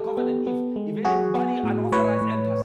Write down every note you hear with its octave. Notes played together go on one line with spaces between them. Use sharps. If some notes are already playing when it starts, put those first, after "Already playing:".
Already playing: G4 A4
B3
B3
G#3
F#3 F#4 G#4
B3
A2
A2 B4 C#5
A2